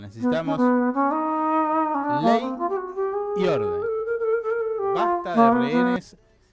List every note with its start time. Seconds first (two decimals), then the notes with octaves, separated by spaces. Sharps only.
0.21 B3
0.45 C#4
0.57 B3
0.94 C#4
1.11 D#4
1.94 C#4
2.04 D4
2.22 A#3
2.40 C4
2.58 F4
2.69 G4
2.77 F#4
2.95 G4
3.13 G#4
3.82 A#4
3.88 A4
4.06 A#4
4.20 A#4
4.23 A4
4.33 A#4
4.42 A4
4.51 A#4
4.61 A4
4.79 G4
4.98 F4
5.34 A#3
5.52 B3
5.71 B3